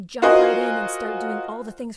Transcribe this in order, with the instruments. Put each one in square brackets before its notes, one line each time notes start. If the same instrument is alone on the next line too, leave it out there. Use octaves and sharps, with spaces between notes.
[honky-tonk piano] F4 F#4 A#4 C5 D#5 G#5